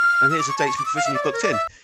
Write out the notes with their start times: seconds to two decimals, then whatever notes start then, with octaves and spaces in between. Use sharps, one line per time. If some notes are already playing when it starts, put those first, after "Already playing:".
Already playing: F6
0.30 E6
0.39 D6
0.48 C#6
0.58 A5
0.67 C#6
0.77 D6
0.85 E6
0.96 F5
1.05 E5
1.14 D5
1.23 C#5
1.33 A#4
1.43 D5
1.52 E5